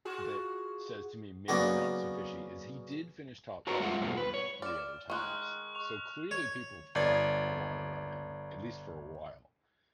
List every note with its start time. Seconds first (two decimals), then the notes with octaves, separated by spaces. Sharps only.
0.05 F4 F#4 G#4
1.48 C#3 F#3 A#3 B3 D4 D#4
3.67 F#4 A#4 B4 C#5 A5 A#5
3.80 G3 G#3 F4 E5 F#5
4.02 G#2 B2 G3 B3 F4
4.17 B4
4.34 C#5
4.62 D5 F6 E7
5.10 D#3 G#3 C#6 F#6
5.75 C#6 F7
6.31 C#5
6.95 G1 D5 G#6